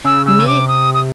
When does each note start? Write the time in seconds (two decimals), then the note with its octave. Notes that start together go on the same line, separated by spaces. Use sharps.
0.04 C#3 E6
0.26 C#3 E6
0.38 C#3
0.47 C3 D6
0.68 D#6
0.94 D#6